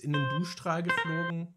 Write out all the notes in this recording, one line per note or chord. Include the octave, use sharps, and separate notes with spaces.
C5
C5
A#4
C5